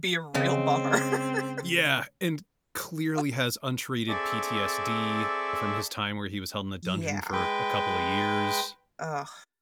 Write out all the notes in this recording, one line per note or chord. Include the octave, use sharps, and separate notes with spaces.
C#3 G#3 C4
C4 G#4 A4 D5 E5 C#6
G#3 B4 G5